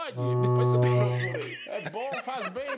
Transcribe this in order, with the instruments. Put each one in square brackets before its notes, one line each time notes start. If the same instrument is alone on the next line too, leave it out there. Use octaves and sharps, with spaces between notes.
[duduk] B2